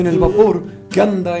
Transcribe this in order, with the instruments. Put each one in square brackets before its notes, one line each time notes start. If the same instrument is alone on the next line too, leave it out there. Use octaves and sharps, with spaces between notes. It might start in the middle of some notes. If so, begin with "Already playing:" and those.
[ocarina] F#4
G#4